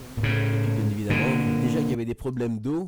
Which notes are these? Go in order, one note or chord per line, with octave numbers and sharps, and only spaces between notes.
A#2
A2 C#3
A#2 D3